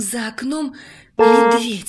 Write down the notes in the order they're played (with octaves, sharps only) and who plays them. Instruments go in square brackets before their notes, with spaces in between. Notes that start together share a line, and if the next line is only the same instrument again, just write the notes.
[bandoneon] A#3 [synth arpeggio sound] A4 A5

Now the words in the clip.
за окном медведь»,—